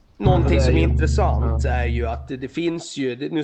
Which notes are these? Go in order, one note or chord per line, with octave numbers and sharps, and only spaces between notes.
D2 B2 D3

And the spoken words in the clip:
Någonting Alltså, som är ju- intressant är ju att det, det finns ju, det, nu